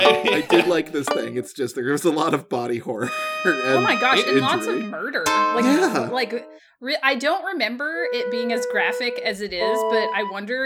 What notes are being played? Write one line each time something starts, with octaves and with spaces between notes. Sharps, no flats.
F#4 A4 D5
B4
D#3 A4
D4 D5
D#5 D#6
D#4 A4 C5
B4
A3 B5